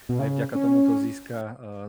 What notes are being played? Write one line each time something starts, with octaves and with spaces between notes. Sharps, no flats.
B2
C#3
C#4